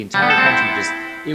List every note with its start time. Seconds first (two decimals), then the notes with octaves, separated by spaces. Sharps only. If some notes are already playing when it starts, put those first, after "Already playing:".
0.14 G3
0.22 B3
0.30 A4
0.38 C4
0.46 E4